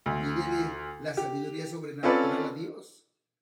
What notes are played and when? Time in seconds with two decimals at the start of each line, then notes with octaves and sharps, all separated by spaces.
0.06 D2
1.17 G4
2.03 C4 C#4 F4 A4 B4 D5